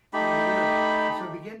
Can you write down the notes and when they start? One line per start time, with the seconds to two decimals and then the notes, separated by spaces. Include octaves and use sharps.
0.13 A3 D#4 G4 B5